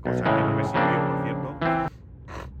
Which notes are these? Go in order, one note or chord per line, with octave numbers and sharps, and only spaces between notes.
B1
A2 C#3 E3 G#3
C#3 F3 A#3 C4 D4
E3 C4